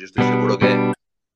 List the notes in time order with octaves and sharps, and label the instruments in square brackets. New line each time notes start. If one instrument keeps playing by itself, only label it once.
[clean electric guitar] B2 G3 B3 D4
B2 G3 B3 D4